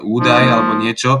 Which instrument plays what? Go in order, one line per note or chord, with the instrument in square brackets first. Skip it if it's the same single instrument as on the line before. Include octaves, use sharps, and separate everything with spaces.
[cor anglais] F3 [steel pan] D#4
[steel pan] A#3
A#3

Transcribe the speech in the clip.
údaj alebo niečo